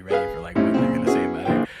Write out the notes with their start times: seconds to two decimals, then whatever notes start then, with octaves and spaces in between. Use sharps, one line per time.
0.10 G#4 B4 F5
0.55 A2 G3 C4 C#4 D#4 E4
0.74 A#2 C#3 C4
1.06 B3 C#4 E4 F#4 G#4
1.45 A#1 D3 E3 A#3 C5 G5